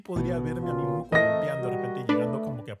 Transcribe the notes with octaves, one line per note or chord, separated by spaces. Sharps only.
A1 B2
A#2 C#4 F4
F2 E3 A3 A#4 D#5 A#6
G3 F#4
A3 D4 B4 D5